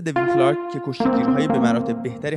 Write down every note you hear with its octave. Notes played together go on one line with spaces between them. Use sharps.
F4
A#3
C4
C4
A#3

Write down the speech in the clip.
دوین کلارک که کشتیگیرهایی به مراتب بهتری